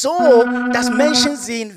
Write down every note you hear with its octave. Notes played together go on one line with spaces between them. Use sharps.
B3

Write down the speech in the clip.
so, dass Menschen sehen,